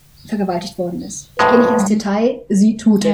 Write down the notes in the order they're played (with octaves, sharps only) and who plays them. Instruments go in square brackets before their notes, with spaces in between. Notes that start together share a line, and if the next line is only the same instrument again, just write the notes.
[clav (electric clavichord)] F2 A2 G#3 [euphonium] B4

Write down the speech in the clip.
vergewaltigt worden ist. Ich gehe nicht ins Mhm. Detail, sie tut Ja.